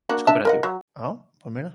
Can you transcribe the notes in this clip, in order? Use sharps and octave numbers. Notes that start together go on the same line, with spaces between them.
A#3 D4 F#4
D4 E5 A5
A#4 D#5 F#5
F#3